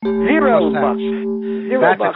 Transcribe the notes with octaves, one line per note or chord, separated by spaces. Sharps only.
A3 G4